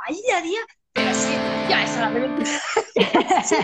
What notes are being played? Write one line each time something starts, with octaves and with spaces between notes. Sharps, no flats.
A3 C4 D4 C5 E5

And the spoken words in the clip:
ahí haría, pero así, ya esa la